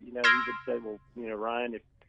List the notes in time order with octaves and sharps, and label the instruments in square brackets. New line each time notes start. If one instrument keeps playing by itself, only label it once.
[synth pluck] C6 E6 F6 G#6 A#6 D7